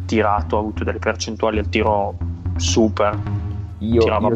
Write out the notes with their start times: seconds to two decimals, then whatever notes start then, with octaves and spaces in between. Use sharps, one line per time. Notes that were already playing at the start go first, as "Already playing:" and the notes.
Already playing: F#2
0.38 E2
0.51 F2
0.76 F2
1.56 E2
1.63 F#2
1.69 F2
1.81 F#2
1.95 G2
2.08 F2
2.21 F2
2.34 G2
2.45 F#2
2.56 F2
2.68 F#2
3.13 G#2
3.26 G#2
3.38 E2
3.80 F#2
3.92 F2